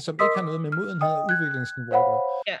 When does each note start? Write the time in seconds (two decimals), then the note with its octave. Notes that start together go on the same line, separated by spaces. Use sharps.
0.19 A#4 D#5 C6 D#6 E6 B6
0.35 D6
0.72 F6
1.01 D#5 G5 D#6
1.29 F#6 G#6
1.91 C5 C#5 F5 F#5 B5